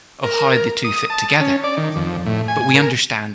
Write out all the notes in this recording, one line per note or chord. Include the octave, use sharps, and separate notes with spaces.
A#4
D#6
A5
C#4
D5
D#3
F2
A2
G#5
A#4